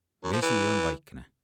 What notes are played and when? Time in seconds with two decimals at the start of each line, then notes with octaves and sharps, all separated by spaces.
0.24 F#2
0.33 F3
0.42 E3